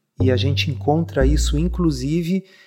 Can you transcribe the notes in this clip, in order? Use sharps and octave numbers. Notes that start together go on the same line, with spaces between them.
G2
A#1